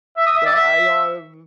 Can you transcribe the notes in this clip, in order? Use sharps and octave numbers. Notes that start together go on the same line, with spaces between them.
E5
D#6
E5
D5
E5